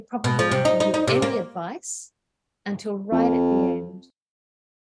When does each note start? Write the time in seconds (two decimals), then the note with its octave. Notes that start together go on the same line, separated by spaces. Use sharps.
0.24 B2
0.39 F3
0.51 C3
0.65 D#4
0.80 D#4
0.94 D#4
1.07 C3
1.22 A#3
3.12 F2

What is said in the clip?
probably won't give you any advice until right at the end.